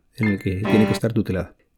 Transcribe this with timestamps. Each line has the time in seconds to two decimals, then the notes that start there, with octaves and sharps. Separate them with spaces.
0.23 A6 C7
0.65 A#1 G2 G3